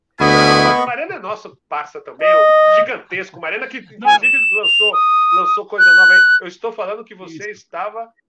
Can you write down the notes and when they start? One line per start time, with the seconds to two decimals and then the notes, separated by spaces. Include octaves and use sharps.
0.20 D2 B3 E4 B4 D#5 G#5 B5 C#6
2.22 D#5
4.05 G#5
4.23 E7
4.63 F7
4.93 D#6
5.79 F#6